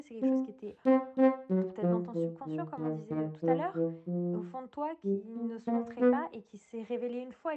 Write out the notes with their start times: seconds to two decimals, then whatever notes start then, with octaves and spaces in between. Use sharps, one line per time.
0.22 C4
0.85 C4
1.18 C4
1.50 F#3
1.82 F3
2.14 E3
2.46 D#3
2.78 D#3
3.11 D#3
3.43 E3
3.75 E3
4.07 F3
5.04 G3
5.35 A#3
5.67 A#3
6.00 B3